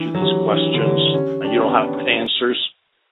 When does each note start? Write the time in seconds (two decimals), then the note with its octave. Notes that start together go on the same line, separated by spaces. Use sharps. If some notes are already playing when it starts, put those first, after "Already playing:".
Already playing: E3 D4
0.15 F#3
0.21 E3 G4 C#5
0.51 E3 D4
0.74 D3
0.83 E3 G4 C#5
1.14 C#4 G4
1.44 D4 C#5 G5
1.57 C#4
1.67 B3